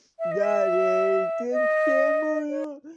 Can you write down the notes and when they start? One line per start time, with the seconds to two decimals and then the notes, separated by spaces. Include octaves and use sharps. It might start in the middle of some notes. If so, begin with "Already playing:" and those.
0.19 E5
0.31 D#5
0.43 E5
1.52 D#5
2.49 C#5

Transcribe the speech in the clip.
Darei testemunho